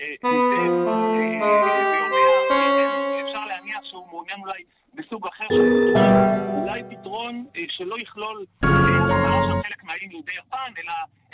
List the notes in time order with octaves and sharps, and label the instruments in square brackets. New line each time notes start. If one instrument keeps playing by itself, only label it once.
[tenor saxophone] B3
F3
A3
G#3
G4
C5
C#4
[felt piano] B3 G#4 A#4 [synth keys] A6
[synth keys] B2 G3 [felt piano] E5
[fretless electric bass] F#1 F2 C#3 [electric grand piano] C#6 F6 G#6
[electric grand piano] C#5 A#5 C6